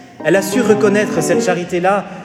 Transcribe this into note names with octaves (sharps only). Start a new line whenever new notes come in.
D#4
G3
G#3
C3
B3
D3
F#4
A#3